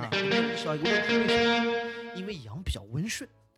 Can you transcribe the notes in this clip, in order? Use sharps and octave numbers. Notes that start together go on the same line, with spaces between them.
G3
A#3
A#3
G#3
A#3
A#3